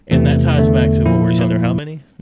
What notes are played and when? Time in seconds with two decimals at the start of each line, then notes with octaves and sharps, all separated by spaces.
0.11 E2 C3 E3 A3
0.58 E2 D3 A3
1.06 A#2 F3 A#3 E4